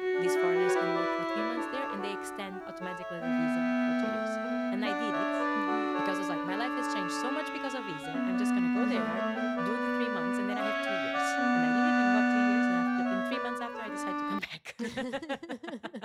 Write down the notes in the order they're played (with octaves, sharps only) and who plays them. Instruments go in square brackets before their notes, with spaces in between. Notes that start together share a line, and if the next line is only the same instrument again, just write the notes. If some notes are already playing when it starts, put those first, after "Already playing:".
Already playing: [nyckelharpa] F#4
[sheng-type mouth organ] D4
D4
E4
G4 B4
C#5
[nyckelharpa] E4 [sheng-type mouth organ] G4 B4
[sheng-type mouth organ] B4 D5
C#5
B4 D5
[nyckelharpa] D4 [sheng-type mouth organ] A4 C#5
[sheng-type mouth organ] D5
C#5
B4
F#4 A4
G4
F#4
E4
A4 C#5
C#5 E5
[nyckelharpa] B3 [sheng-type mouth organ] E5 G5
[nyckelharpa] A3
B3
[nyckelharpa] D4 [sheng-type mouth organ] D5 F#5
[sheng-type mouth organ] C#5 E5
C#5
B4 D5
F#4 A4
A4 C#5
C#5
B4
[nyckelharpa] D4 [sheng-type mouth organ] A4 C#5
[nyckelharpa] C#4
[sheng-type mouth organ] F#5
[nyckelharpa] B3 [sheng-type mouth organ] C#5 E5
[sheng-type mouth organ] D5 F#5
D5 F#5
[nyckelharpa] A3 [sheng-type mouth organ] B4 D5
[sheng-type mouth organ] C#5 E5
[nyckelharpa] B3 [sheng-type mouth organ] E5 G5
[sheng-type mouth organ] B4 D5
[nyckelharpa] B3
B3
[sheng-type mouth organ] F#5
[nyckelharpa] C#4 [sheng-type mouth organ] C#5 E5
[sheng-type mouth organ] E5 G5
D5 F#5
[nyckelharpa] B3
[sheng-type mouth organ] G5
F#5
C#5 E5
B4 D5
C#5
B4
A4 C#5
[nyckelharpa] D4